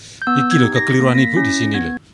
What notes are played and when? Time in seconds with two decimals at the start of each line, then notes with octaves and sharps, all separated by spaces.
0.22 G6
0.27 B3 E6
0.51 G#6
0.63 D#4 G4
0.76 A#6
1.00 A#3
1.07 B6
1.15 A#6
1.23 B6
1.36 C#4 E4 A#6
1.74 B3 G#6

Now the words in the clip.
Iki lho kekeliruan ibu di sini lho.